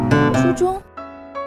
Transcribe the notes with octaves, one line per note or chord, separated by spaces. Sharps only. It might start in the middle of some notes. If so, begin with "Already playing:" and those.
Already playing: B1 G#2
D3
B3
C3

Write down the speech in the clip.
初中，